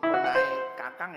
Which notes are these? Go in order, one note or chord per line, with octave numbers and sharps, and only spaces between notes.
E4
F#4
F#5
C5